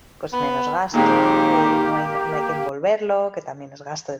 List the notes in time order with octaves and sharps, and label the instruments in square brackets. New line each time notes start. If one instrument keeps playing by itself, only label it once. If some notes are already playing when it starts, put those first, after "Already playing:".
[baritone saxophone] B3
[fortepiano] A#2 G#3 C4 [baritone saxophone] D#3 [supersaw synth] A#3 G4